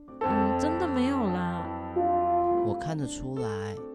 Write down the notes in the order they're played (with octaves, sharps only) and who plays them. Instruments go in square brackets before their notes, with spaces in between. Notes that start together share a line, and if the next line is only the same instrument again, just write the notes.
[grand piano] F2 C4 A4
[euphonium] F4